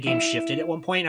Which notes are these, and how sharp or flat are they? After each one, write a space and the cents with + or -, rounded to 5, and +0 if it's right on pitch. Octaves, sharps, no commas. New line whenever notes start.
E4 +5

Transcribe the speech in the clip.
game shifted at one point.